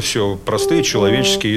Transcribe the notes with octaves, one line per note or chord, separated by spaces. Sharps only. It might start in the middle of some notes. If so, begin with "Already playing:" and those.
G4
G3